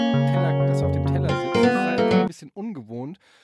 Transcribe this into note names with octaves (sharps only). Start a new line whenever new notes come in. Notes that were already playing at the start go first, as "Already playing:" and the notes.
Already playing: A#3 C#4
C#3
F#3
C#3
F2
C#3
C4 F4
A#3 F4
B3
G3
A3 A#3
F#3